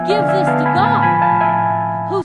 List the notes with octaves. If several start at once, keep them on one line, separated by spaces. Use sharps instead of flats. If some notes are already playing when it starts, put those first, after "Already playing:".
Already playing: F3 B3 E5 G#5
D5 F5
D3
E5 G#5
B3 F5 A5
G#5 B5
A2
F5 A5
F3 G#5 B5
F5 A5
A2
E5 G#5